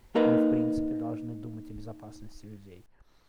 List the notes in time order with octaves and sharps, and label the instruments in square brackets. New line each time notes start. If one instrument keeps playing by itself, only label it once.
[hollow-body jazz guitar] A#3 D#4 A#4 B4 D#5